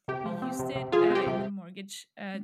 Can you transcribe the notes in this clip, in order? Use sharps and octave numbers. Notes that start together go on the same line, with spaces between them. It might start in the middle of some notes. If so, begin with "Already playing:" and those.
C3 G4
F3
C4
C3
C3
F3 F4 G#4
C4
G4
C3